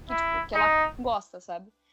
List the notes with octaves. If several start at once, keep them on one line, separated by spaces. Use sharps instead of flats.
E4
D#4